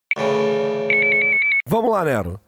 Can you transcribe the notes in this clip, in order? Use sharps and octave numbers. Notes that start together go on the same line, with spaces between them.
D2 A2 C#3 E3